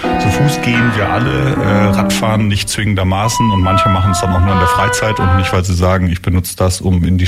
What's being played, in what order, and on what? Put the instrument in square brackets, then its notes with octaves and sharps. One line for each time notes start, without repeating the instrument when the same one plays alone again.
[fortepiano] F3 B3 F#4 [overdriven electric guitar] D#4
[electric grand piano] B4
G#1 F#6
[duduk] G3 [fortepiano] C#4
[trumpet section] B5
E5
F4
B3
B4
C4